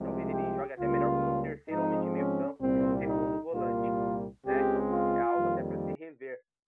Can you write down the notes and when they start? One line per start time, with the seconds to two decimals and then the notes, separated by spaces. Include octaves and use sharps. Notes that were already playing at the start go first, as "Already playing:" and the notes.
Already playing: C2 C3 F3 G#3
0.32 G4
0.78 C#2 C#3 G3 A#3 F4
1.69 G#2 F3 G#3 C4 D#4
2.16 C#4
2.61 C2 A#2 G3 C4
3.08 D#4
3.53 C2 A#2 G3 A#3 F4
4.45 C#2 C#3 G#3 C4 G4
4.91 F4
5.37 F2 D#3 G3 A#3